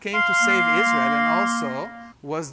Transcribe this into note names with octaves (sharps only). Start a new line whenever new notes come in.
F5 C6
A#3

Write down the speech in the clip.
came to save Israel and also was